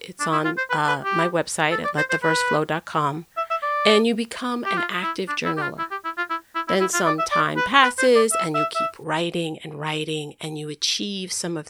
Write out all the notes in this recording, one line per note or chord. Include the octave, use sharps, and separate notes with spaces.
D4
E4
F4
C5
B4
B4
G4
A4
D5
C5
C5
B4
E5
E5
D5
G4
F4
E4
D4
E4
G4
F4
E4
G4
E4
F4
E4
E4
E4
E4
F4
D5
E5
D5
B4
B4
C5
D5
E5
E5
E5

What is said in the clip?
It's on uh, my website at lettheverseflow.com, and you become an active journaler. Then some time passes, and you keep writing and writing, and you achieve some of